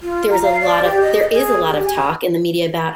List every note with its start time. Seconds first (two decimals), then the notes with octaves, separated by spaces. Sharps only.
0.01 F4
0.31 A#5
0.43 F5
0.61 D5
0.84 G4
1.01 D#5
1.33 G#4
1.68 G4
1.85 G#5